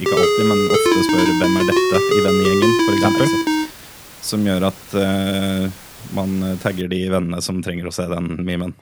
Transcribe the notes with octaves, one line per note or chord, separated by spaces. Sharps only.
G4
A4
G#4
G#4
A4
F4
E4
D#4
E4
D#4
E4
F4
F4
F#4
G4
G#4
G#4
G4
F4
E4
D#4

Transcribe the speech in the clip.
ikke alltid, men ofte spør 'hvem er dette?' i vennegjengen, f.eks. Ja, som gjør at man tagger de vennene som trenger å se den memen.